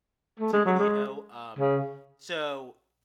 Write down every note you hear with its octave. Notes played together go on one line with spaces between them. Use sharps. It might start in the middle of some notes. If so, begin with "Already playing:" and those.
A3
G#3
F#3
G#3
C#3